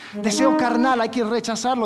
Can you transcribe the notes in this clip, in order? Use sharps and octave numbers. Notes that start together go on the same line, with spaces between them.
G#3
G#3
D#4